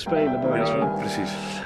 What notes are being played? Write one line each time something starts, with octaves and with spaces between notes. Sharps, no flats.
G2 G5
E5
G5
D#3 G3 A#3
G2 G#5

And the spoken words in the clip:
spelen, bij wijze Ja, van. precies.